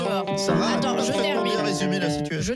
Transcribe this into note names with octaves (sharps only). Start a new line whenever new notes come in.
G3
G3
D#2
G3
D#3
G3
F4
D3
D3
D3